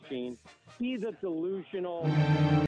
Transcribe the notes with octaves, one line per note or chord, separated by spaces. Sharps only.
F2 D3 D#3 A4 G5